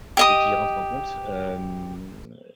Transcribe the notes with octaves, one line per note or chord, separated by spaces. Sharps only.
G4 D#5 D#6